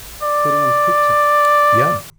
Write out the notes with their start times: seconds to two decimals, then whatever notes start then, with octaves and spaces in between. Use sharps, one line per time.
0.23 D5